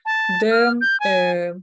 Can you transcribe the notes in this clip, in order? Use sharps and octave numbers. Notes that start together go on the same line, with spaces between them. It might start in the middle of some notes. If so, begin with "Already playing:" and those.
A5
F6
G6
G#5